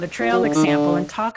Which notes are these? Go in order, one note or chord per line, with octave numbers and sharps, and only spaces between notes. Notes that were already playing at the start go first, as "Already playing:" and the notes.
A#2
F#3
D3
D#3
D3